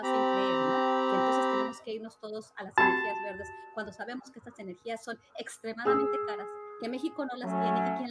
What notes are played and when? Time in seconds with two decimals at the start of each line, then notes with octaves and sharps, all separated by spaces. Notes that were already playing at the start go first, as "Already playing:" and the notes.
0.03 C4 G4 A#5 B5
2.78 F#4 G4 F#5 A5
5.85 G#4 E6
7.43 F#3 A3 C#4